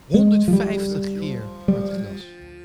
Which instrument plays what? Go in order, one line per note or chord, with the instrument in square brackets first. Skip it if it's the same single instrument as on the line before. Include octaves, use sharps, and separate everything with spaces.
[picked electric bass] G#3
F3
G3
G3